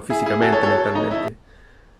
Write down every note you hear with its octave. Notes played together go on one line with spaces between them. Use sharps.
E4 G#4
E4 G#4
F#4 A4
A4 C#5
A4 C#5
D#4
E4